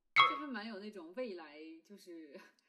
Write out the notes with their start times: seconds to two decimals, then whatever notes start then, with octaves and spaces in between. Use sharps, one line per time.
0.16 C#6 D#6 E6 C7 C#7